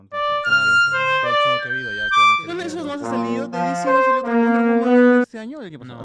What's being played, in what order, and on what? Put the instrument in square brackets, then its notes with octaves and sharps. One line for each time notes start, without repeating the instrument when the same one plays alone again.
[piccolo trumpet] D5
F6
C5
D5
G6
D6
[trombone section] A#2
F3
C5
A#3
B3